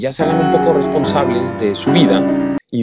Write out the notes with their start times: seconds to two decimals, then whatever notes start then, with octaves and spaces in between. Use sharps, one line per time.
0.20 D#2 C#3 F#3 E4
0.30 F#4
0.40 F#4
0.52 G#4
0.61 F#4
0.83 E4
0.93 D#4
1.03 G2 E3 G3 E4
1.17 F4
1.32 F4
1.86 C#2 C#3 E3 G3 F#4
2.07 D4
2.28 D#4